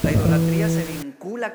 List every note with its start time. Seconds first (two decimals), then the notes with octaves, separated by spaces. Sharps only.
0.04 D#3
0.15 G2
0.25 E3